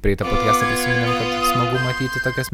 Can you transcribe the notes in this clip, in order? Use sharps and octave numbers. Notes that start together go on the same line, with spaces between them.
B3 F4 D6
G#6
D#6
C6 G6